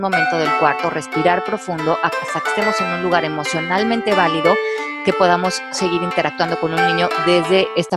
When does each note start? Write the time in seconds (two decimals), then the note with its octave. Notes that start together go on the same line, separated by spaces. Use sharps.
0.12 C4 F#5
0.45 F#4 A4 E5
0.79 C4
1.12 F#4 A4
1.46 C4
1.78 E4 A4
2.12 C4 C5
2.28 D5
2.45 E4 A4 F#5
2.62 E5
2.78 C4
3.12 G4
3.45 C4
3.78 G4
4.11 D4 D5
4.45 A4
4.78 D4
5.12 A4
5.44 C4
5.78 F#4 A4
6.11 C4
6.44 F#4 A4
6.77 A3 G5
7.11 E4 G4
7.44 A3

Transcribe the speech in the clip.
momento del cuarto, respirar profundo hasta que estemos en un lugar emocionalmente válido que podamos seguir interactuando con un niño desde esta